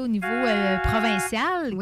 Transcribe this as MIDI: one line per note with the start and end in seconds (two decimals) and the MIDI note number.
0.22 1.26 66
0.22 1.26 77
0.22 1.26 80